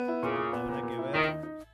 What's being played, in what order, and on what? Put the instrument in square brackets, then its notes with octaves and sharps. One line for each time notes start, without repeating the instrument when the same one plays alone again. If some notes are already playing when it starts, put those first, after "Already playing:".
Already playing: [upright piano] B3
E4
[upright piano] A#2 [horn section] C#3
[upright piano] A#2
B3
A#2
A#2
E4
[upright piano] D#2 [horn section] D#3
[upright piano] D#4
D#4